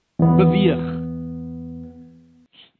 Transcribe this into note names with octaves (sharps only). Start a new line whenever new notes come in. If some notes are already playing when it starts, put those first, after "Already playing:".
E2 B3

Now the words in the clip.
beweeg.